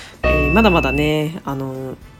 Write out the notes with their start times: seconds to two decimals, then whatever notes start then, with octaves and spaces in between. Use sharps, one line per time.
0.24 B1 F#4 D#5 E7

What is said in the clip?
えー、まだまだね、あの、